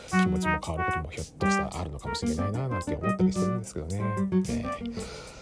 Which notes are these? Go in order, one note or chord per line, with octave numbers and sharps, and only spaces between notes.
F#3 F#4
D#4
F#4
G3 G4
A3 A#4
A#3
C4 D5
D4
D4 C5
D4
G3 D#5
F#3
F#3 D5
G3 C5
G3
F#3
A#3
C4 D5
A#3
A3